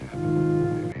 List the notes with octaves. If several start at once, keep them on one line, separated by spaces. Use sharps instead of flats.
G#2 D#3 F4